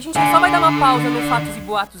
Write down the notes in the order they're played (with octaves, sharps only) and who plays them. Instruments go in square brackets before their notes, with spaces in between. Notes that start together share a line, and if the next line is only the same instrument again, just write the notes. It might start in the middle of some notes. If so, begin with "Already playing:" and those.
[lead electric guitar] D3 [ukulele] G#5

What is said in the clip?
gente só vai dar uma pausa no Fatos e Boatos